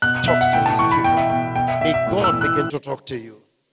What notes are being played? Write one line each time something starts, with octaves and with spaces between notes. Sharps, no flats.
B2 F#6
B2 E5
F#5
A2 G5
A5
E3 C#6
B5
B2 G5
E5
B2 G5
B2 G5
E5
B2 E5
E5
A2
E6
E3
F#6